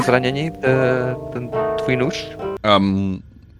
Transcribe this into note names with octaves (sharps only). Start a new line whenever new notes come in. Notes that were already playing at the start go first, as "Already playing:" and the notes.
Already playing: G2 F#3 A#3
C3 D#3 A3 D4
D#3 A3 D#4 F#4
G3 C4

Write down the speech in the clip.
zranění ten tvůj nůž? Um,